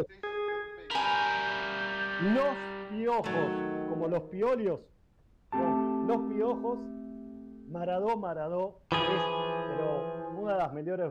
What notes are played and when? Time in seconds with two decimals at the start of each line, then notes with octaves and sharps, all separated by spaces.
0.23 G#4
0.91 G3 A#4 G#5 B5 G6
3.24 D#3 F#3 A3
5.52 A3 C4 G4 A5
8.92 E3 F3 G#4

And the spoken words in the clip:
o que eu não peguei aqui? Los Piojos, como los piolios. Bom, los Piojos, Maradó, Maradó, es, pero una de las mejores